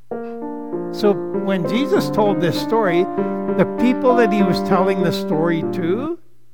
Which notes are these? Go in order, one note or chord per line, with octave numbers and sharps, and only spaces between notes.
A#3
D4
F3
F3
G3
C4
D3
D#4
D4
F4
G3
G3
D4
F4
G3
G3
G3
D4
A#2